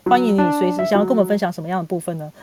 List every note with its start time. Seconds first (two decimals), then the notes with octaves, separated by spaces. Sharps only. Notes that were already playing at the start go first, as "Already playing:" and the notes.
0.06 F#3
0.38 D4
0.79 E5
0.95 F#3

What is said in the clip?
欢迎你随时想要跟我们分享什么样的部分呢？